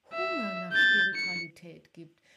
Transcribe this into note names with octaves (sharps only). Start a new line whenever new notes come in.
E5
G6 A6
C#7